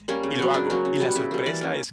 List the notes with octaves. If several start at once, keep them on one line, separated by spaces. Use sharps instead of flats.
G3 A#3 C#4
C#3
F#3 B3
C#3 D4
F#3 A#3 C#4
C#3
G3 B3
C#3 E4
G3 A#3
E3 D5
A#3 C#4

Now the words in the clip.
y lo hago. Y la sorpresa es